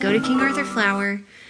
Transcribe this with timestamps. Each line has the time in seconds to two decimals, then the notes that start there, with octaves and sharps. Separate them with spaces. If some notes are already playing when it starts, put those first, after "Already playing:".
Already playing: C4
0.08 D#3 F6
0.24 B3 E6
0.34 C#6
0.39 G3 D6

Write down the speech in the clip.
go to King Arthur Flour.